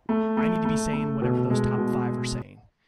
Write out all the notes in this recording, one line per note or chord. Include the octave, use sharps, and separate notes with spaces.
A3
A3
A3
A3
B2
G#3
B2